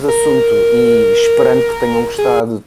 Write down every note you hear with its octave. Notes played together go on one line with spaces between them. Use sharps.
A#4
G#4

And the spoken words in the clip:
de assunto e esperando que tenham gostado